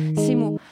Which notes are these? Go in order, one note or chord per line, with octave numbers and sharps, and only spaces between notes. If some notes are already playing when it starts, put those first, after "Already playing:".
Already playing: D#3
G#3 D#4